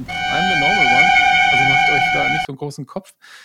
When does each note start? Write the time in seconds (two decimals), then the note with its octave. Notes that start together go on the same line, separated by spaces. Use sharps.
0.12 F#5 G5